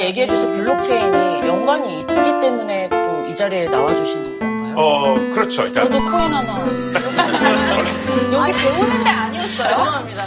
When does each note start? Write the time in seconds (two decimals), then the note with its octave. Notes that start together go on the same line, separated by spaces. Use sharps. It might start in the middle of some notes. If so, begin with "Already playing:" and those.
0.29 E4 G4
0.67 F4
0.78 G4
0.90 F4
1.01 G4
1.13 D4 F4
1.42 C4 E4
2.08 E4
2.16 D4 F4
2.91 F4 A4
3.67 G4
3.77 A4
3.88 E4 G4
4.41 A3
5.04 A3
5.16 B3
5.75 C4
5.83 B3
5.91 A3
6.56 C4
6.65 B3
7.41 A3 C4
8.07 C4
8.16 B3
8.81 B3
8.90 A3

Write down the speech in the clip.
얘기해 주신 블록체인이 연관이 있기 때문에 또이 자리에 나와주신 건가요? 어, 그렇죠. 그러니까 저도 코인 하나 여기 배우는 데 아니었어요? 죄송합니다.